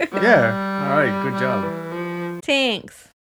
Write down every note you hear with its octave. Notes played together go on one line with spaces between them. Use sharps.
G3
G3
G3
E3
F3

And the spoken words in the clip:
Yeah. All right. Good job. Thanks.